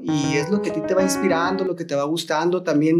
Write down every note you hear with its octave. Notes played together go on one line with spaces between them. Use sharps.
D#3
D#3
B4
G#3
D#5
D#4
C#4
F#4
C#4
C#4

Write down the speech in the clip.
Y es lo que a ti te va inspirando, lo que te va gustando, también